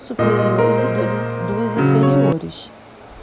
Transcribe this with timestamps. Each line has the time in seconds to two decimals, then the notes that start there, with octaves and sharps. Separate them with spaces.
0.19 A#2 G#3 D#5
0.39 D#5
0.58 A#4
0.78 C5
0.98 C5
1.77 C#3 F#3
2.03 C#5